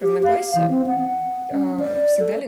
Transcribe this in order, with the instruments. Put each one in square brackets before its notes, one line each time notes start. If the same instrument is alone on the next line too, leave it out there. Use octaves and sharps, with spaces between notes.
[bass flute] G4
F5
E3
C4
F#5
C#4
D5
A4